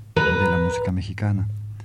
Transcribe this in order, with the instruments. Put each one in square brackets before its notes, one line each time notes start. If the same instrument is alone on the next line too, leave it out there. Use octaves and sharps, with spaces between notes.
[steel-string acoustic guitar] B4 A#5